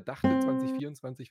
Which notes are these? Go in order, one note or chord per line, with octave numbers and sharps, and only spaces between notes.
C4